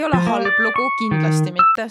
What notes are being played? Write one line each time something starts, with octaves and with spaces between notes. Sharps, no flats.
F3
A#3
D5
C#6
D#3
E6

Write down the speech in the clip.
ei ole halb lugu, kindlasti mitte,